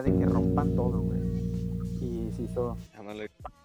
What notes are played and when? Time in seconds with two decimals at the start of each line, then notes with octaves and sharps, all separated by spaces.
0.06 A#1 F#2